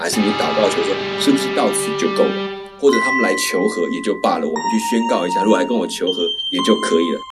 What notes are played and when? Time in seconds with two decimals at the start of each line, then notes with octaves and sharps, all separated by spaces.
0.13 G3 G#4
2.89 C6 B6
4.56 A#5
6.07 G7
6.59 C6